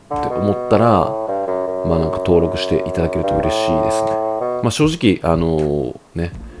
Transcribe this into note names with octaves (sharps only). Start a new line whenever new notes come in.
D3
B2
A2
G2
F#2
F#2
G2
A2
B2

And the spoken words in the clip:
て思ったらまあなんか登録していただけると嬉しいですね、まあ、正直あのね